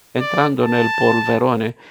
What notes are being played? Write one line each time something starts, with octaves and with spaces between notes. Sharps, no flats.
D5
A5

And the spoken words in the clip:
Entrando nel polverone